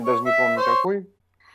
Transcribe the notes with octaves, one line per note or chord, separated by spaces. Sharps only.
C#5
E5
C5 C#5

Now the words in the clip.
даже не помню какой.